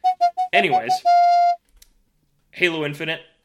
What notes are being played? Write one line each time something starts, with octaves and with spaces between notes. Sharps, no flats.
F#5
F5
F#5
F5
F#5
F#5
F5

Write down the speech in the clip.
Anyways, Halo Infinite